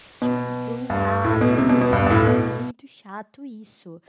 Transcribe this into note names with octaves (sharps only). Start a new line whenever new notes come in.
B2
G2
A2
B2
C3
B2
B2
G2
G2
A2
B2